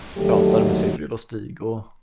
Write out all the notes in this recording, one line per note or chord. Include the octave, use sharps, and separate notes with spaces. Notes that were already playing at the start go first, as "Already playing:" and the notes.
D#2 D3 F#3 A3 G4